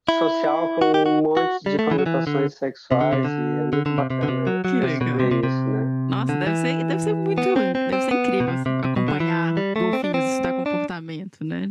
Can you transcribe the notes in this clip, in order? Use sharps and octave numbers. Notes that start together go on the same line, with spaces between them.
E4
F#4
G4
F#4
F#4
G3
A3
E3
F#3
E3
D3
C3
D3
C3
D3
D3
D3
C3
C3
D3
C3
F#3
F#3
C3
B2
C3
C3
C3
D3
E3
B3
C4
C4
C4
B3
B2
C3
C3
C3
B2
D3
E3
G3
A3
C4
D4
C4
D4